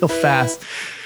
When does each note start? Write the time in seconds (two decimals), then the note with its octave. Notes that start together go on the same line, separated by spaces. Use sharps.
0.09 E4 B4
0.30 B4